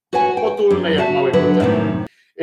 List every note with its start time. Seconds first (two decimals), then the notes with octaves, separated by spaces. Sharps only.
0.13 F#4 B4 C#5 F#5 G#5
0.37 G5
0.70 F#2
0.98 F#4 E5 A5
1.33 D3 F#3 B4
1.60 F#2 A2 C3 D#3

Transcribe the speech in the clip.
potulne jak małe kociaki.